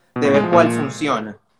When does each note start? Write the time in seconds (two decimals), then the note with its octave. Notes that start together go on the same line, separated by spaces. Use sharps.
0.16 B2
0.25 A2
0.34 G#3
0.44 F3
0.53 A#2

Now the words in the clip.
de ver cuál funciona.